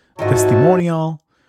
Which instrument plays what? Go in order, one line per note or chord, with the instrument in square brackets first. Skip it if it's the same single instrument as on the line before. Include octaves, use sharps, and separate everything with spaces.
[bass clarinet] G#2 [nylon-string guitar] D#3 F3 D#5 [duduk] F#4 [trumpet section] C#5 E5 A5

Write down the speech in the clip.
testimonio,